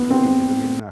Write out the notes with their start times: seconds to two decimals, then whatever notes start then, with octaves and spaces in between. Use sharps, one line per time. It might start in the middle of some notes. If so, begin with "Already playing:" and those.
Already playing: B3
0.11 C4